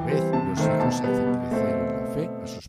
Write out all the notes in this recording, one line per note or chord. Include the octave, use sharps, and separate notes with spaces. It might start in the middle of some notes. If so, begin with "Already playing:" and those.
Already playing: E3 G5
G3 C4
C3 A5
D#3 A3 C4
B2 A5
G3 B3
B2
A3 C4